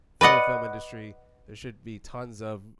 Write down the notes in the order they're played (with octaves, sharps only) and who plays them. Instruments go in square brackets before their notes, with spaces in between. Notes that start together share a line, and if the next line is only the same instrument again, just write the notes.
[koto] B4 D5 D#5 F#5